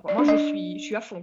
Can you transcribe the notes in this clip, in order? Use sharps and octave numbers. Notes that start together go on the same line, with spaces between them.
D5
D4
D#5